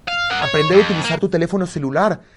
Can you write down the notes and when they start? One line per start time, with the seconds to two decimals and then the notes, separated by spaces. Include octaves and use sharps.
0.08 F5
0.31 A#4 F#5
0.42 C#5
0.73 F2
1.04 A#3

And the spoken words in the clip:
aprender a utilizar tu teléfono celular.